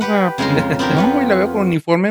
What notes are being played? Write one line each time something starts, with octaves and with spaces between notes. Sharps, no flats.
G4 B4 F#5
F2 C#3 G#3 F4 A#5 C6
B3 C4 D4 G4 A#4
F4 B4 C#5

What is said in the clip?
o sea, no, güey, la veo con uniforme,